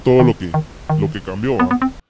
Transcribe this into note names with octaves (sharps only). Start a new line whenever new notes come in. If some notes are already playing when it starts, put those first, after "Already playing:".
D#3
D#3
D#3
B3
B3
C4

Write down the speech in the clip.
todo lo que, lo que cambió.